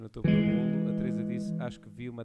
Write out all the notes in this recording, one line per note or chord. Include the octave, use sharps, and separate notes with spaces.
E3 G#3